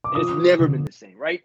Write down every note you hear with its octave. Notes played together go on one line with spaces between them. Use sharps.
D6
F3 D#6
D3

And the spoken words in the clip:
And it's never been the same, right?